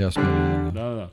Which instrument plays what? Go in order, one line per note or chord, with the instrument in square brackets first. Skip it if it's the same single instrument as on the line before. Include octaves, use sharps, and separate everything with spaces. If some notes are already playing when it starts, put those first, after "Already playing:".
[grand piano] D3 G3 D4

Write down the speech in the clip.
Jas Marina, da. Da, da, da.